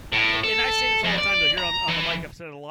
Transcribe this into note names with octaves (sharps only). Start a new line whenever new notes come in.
A2
A4
F2
D5
A#5
E3